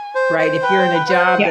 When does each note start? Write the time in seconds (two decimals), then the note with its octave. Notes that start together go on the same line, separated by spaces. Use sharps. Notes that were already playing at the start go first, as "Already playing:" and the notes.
Already playing: G#5
0.15 C5
0.39 C5
0.63 B4 G5
0.78 C5
0.94 B4
1.10 C5 F#5
1.26 C5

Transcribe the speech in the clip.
right if you're in a job yeah.